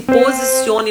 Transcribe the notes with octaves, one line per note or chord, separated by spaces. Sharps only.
C4 C5